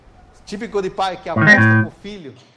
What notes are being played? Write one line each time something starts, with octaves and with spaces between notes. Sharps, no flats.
A2
D#3
G#3
C4
A2